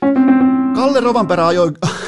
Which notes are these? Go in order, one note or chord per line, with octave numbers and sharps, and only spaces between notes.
C#4
C4
C4
C4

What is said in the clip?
Kalle Rovanperä ajoi,